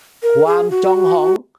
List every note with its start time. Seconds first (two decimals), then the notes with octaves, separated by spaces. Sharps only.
0.23 A#4
0.47 G#4
0.70 F#4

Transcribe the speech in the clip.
ความจองหอง